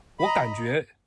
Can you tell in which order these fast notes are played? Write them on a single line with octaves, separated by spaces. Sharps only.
B5 D#5 A#5